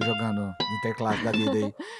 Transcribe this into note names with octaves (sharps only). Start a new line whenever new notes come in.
F5
B5
A5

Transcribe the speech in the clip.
Jogando interclasse da vida aí.